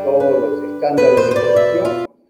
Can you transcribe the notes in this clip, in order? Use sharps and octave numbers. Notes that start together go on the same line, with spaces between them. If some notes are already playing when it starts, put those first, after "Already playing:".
Already playing: G2 D3 G3 D4
B4
E2 B2 B3 B4
C5
C5
D5
E5
F4